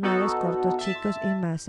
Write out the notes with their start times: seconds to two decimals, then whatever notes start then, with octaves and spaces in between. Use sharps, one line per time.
0.03 B3 D#4 F#4 A4
0.79 E5 A5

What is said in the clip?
nueve, cortos, chicos y más